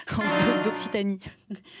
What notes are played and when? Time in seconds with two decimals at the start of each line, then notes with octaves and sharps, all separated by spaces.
0.21 F4
0.25 D4
0.28 F#3
0.32 D#4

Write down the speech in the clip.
d'Occitanie?